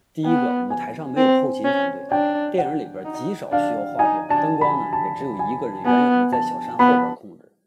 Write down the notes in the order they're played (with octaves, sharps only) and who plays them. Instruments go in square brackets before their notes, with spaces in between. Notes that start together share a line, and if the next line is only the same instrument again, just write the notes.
[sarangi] B3 [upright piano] G5
[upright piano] G#5
[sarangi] C4
C#4
[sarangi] D4 [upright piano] G5
[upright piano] F#5
[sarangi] D#4
[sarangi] D4 [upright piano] F5
[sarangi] D#4 [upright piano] G#5
[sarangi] D4 [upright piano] A5
[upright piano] B5
A5
G#5
[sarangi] B3 [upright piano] G#5
[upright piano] A5
[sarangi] B3 [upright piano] B5